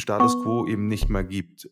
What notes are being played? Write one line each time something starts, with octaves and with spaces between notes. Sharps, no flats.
B3 C#6
D1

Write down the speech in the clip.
Status quo eben nicht mehr gibt